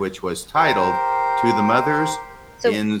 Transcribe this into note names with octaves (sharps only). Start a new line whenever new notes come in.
G4 A#4 C5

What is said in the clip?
which was titled To the Mothers So in